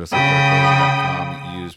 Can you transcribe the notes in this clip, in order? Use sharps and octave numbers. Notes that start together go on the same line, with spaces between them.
C#3 G5 B5 D#6